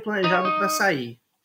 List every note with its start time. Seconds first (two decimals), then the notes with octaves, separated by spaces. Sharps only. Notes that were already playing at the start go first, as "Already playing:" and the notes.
0.24 D#4
0.34 C#5
0.45 D#4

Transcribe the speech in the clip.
planejado para sair,